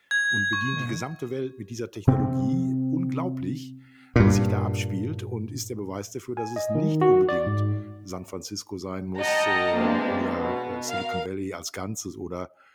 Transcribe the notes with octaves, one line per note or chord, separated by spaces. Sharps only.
G#6
C#6
C3 C4
G2 A#2
G#5
D#5
D#3
F#4
D5
G#2
D#5 F#5 G5 A5 A#5
C3 G#3 A#3 B3 D4
B2
A#4 F5